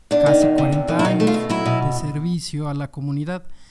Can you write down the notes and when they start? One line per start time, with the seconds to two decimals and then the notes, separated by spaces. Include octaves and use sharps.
0.11 E2 D4
0.26 D#3
0.42 E2
0.58 C3
0.72 E2
0.88 D#3
0.99 E4
1.05 B2 D#4
1.20 A3
1.27 F4
1.34 B2
1.50 F#3 E4
1.66 B2